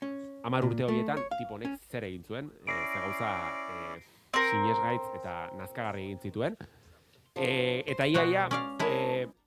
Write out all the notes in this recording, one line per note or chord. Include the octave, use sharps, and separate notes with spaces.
C#4
A#2
A3
C#5
F5
C#4
C#4 E4 D5 A#6 C7 D7
C4 A#4
F3 D4
C5
B2 G#3 F#4
C#4 D5 F5
G#3 E4 A#4 C#5 A5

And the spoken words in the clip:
amar urte horietan, tipo honek zer egin zuen, e, ze gauza e, sinesgaitz eta nazkagarri egin zituen. E, eta ia, ia, e,